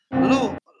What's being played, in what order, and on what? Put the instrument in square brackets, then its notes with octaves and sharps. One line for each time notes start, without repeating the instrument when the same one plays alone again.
[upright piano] F#1 F2 D3 F3 A#3 [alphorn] C4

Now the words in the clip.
lu